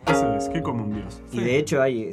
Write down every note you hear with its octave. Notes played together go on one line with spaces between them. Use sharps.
C#4 G#4 A#4 F5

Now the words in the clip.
Eso es, ¿qué come un dios? Y de hecho hay,